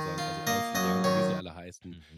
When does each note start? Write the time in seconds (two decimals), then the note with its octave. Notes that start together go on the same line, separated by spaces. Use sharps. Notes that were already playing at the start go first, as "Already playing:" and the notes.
Already playing: D#3
0.18 F4
0.47 A#3 D#5
0.75 F#2 D#5
1.04 D#3 C#5